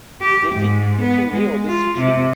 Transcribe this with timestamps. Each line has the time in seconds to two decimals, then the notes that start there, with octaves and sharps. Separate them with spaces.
0.21 G4
0.55 G#2
0.99 B3
1.31 G#3
1.67 F4
1.98 C3